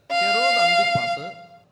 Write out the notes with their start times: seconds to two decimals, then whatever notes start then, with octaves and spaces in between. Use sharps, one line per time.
0.12 F5